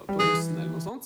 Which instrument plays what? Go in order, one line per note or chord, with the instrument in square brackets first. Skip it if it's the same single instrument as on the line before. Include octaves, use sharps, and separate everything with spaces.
[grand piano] G3
[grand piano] E3 [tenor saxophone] G#4